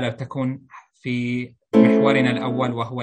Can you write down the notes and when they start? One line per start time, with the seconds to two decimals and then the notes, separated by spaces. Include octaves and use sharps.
1.73 A3 C#4 E4 A4 C5